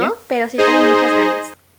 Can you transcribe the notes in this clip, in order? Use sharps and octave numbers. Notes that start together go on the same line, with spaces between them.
D#4 G#4 C5 D#5